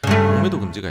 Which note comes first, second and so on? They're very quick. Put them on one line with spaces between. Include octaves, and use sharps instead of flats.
C#3 G2 A3